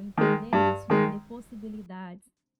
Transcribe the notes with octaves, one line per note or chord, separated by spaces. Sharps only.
D#3 G#3
G2
D#3 G#3